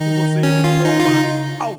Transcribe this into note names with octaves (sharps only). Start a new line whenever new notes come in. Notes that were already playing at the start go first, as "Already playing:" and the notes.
Already playing: D#3 D#4
C#4
F4
D#4
F4
C#3 D#4